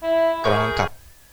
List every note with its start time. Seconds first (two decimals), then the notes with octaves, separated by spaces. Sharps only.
0.03 E4
0.44 G#4 A#4 C#6 G6